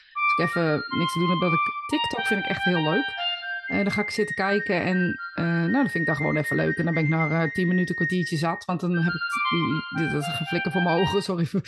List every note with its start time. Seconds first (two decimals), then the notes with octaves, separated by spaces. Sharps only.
0.16 D6
0.40 A#6
0.53 F6
0.65 F6
0.78 F6
0.91 C6
1.15 C6
1.40 D6
1.91 A#5
2.16 G5
2.41 G5
2.58 G5
2.75 A#5
2.91 G5
3.17 F5
3.42 G6
3.67 C7
3.92 C7
4.17 A#6
4.42 G6
4.59 A#6
4.75 A#6
4.92 G6
5.18 F6
5.42 G6
5.67 A#6
5.93 A#6
6.18 C7
6.44 A#6
6.57 G6
6.69 A#6
6.93 C7
7.19 C7
7.44 A#6
8.94 G6
9.08 F6
9.19 F6
9.32 D6
9.44 C6
9.70 F6
9.95 G5
10.20 F5
10.46 G5
10.71 G5
10.87 G5
10.96 A#5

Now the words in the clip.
als ik even niks te doen heb, dat ik TikTok vind ik echt heel leuk. En dan ga ik zitten kijken en eh, nou, dan vind ik dat gewoon even leuk. En dan ben ik na eh, tien minuten, een kwartiertje zat. Want dan heb ik, die- dit is een geflikker voor mijn ogen, sorry.